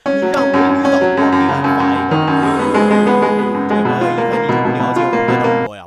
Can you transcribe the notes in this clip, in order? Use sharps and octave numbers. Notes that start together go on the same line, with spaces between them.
C#4
F#3
C#4
F#2
F#2
C#4
F#3
F#2
F#2
C#3
F#2
F#2
F#2
D#3
F#2
F#2
B3
G#3
G#3
B3
G#3
B3
F#2
G#3
B2
F4
A#3
A#3
B2
B2
B2
F4
A#3
B2
A#3